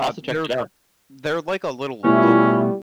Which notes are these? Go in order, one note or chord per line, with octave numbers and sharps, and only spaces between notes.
B2 G3 A3 B3 C#4 E4 F4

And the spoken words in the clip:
Uh, have to check they're, it out. they're like a little local